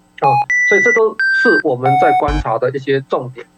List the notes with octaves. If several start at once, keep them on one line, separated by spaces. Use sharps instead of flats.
G#5
B6
G6
F#5
G1